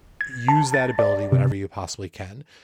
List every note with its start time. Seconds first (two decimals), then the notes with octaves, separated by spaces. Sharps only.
0.21 G#6
0.48 A5
0.74 A6
0.99 D5
1.32 C3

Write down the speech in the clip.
use that ability whenever you possibly can.